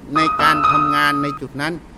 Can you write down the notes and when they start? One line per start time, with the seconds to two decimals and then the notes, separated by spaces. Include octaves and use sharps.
0.16 D#6
0.39 E6
0.64 D#6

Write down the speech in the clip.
ในการทำงานในจุดนั้น